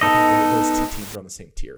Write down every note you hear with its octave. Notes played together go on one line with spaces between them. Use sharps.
B3 D#4 A4 D#5